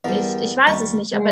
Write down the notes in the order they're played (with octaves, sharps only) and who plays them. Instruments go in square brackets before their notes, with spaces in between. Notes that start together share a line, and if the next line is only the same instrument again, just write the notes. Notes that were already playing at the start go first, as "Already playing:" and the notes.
[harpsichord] E2 D3 [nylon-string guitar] G3 A#4
[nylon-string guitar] D#2 [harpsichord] G3 C#6